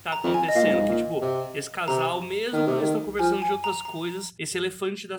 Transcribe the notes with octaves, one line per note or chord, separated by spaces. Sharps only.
A#5
F2
G#5
D#5
A#2 F5
G#2
F2
G#2
A#2
C3
C3 A#5
D#3
C3
D#3
F3 G#5
G#5
A#5
A#5